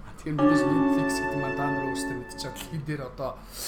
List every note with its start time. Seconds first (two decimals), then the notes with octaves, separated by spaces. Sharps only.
0.39 A2 C#4 D4 F#4 A5 D6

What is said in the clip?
Тэгэхээр мэдээж Netflix гэдэг маань та нар өөрсдөө мэдчихэе. Дэлхийд дээр одоо